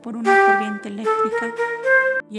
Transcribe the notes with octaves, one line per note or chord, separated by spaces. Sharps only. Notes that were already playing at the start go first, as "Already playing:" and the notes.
G4
A4
A#4
A#4
C5